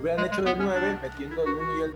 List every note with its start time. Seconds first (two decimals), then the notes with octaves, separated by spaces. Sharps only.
0.18 G#3
0.32 G#3
0.46 B3
0.60 C#4
0.75 D4
1.31 E4
1.46 F#4
1.60 F#4